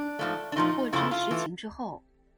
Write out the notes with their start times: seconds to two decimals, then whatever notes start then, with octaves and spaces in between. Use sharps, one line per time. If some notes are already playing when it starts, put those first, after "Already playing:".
Already playing: D4
0.19 G#2 F3 A3
0.52 D4
0.56 A#2 F3 A3 D#4
0.93 F2 C#3 F3 A3 E4
1.11 F4
1.31 E3 A3